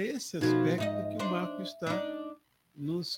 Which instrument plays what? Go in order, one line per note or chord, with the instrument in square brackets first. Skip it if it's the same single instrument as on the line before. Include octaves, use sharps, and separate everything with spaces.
[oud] B2 F3 A3 [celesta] D#4 F#4 G#6
[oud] G#2 D#4 D#5 [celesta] E5
[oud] D4 D#4 C5
D4 D#4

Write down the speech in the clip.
esse aspecto que o Marco está nos